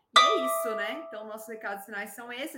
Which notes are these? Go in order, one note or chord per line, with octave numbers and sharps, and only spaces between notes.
E5 D6 D#6